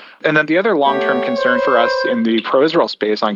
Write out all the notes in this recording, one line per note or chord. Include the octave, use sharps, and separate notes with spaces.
A3 B3 G4 C#5
B4 C5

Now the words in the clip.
And then the other long term concern for us in the pro Israel space on